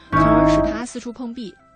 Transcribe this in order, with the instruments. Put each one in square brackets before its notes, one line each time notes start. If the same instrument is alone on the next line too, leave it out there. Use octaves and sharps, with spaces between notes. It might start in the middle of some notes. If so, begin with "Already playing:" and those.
[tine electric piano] G#1 C#6 G6 [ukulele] C#4 E4 [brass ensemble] D#4